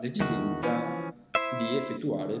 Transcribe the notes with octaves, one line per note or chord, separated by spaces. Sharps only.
E2 D#3 F#4
E3 F3 C#4
E4 C5 E5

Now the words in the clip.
l'esigenza di effettuare